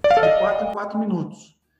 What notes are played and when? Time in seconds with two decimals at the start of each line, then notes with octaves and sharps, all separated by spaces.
0.04 D5
0.11 F5
0.17 A4
0.23 D#5